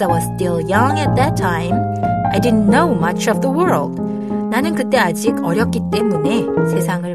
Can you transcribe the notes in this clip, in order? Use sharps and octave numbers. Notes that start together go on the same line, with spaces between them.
G5
A#1 G#5
G3
G#2 G#5
G5
A#1 G#5
G5
G3
G#2 F5
A#1 F5
G5
A#1
E5
F3 A#4
G#3
F3
C3
G#3
G#3
G#3
G#3
C#4
F2
G3 G#4
G#4
C#4
A#4
G#4
E3 A#4
A#4
C5